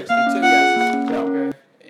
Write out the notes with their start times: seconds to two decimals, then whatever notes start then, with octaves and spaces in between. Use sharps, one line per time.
0.10 A#3 F5
0.27 C#4
0.43 F4 F#5
0.60 G#4
0.76 A#3
0.94 C#4
1.10 A#4
1.27 C#4